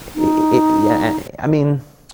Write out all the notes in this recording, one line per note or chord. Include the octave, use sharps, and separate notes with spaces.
D#4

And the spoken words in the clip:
it, it, I mean,